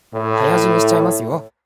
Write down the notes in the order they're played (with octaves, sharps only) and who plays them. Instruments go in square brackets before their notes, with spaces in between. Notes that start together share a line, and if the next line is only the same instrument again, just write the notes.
[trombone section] A2